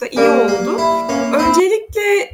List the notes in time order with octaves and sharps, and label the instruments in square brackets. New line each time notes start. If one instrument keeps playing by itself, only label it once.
[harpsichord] G3 [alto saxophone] A#3
[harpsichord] A#3
E4
[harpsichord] A#3 [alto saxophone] C#4
[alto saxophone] C4 [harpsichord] E4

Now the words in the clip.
da iyi oldu. Öncelikle